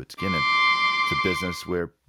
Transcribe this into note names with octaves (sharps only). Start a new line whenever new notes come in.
C6 D6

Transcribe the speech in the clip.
It's again. A, it's a business where